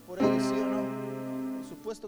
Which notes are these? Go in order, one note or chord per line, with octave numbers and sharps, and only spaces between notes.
C3 G#3 C4